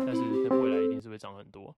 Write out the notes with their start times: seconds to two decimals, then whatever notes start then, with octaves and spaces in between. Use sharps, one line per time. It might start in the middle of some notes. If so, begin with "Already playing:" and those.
Already playing: C4
0.11 E4
0.32 G4
0.51 C4 G4
0.71 A4